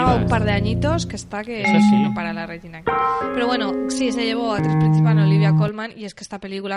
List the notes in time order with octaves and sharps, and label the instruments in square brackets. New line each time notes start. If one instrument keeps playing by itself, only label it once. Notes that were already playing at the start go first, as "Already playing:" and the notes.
[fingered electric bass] A#1 F2
[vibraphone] G#3
[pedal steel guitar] A#4 G5 C6 E6
C4 G#4 C#5
D#3